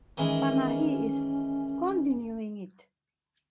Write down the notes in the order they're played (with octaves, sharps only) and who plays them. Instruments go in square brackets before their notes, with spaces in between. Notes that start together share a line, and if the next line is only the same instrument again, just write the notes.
[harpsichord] D#3 E3 G#3 [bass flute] C#4